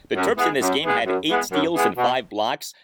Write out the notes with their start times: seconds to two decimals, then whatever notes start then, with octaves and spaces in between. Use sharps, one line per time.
0.15 F#2
0.37 E3 G#3 B3
0.60 F#2
0.83 E3 G#3 B3
1.06 F#2
1.29 E3 G#3 B3
1.52 F#2
1.75 E3 G#3 B3
1.97 B2